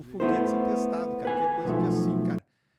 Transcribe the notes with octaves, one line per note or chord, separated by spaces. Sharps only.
A3 B3 E4 C5
B4 G#5
B1 F3 A3